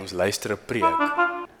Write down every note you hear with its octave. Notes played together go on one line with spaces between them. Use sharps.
E4
D4
F4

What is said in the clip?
ons luister 'n preek